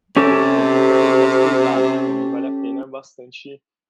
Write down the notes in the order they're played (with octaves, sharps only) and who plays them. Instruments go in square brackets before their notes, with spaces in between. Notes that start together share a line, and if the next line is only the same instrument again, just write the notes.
[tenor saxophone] C3 [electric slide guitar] C#4 G4 A4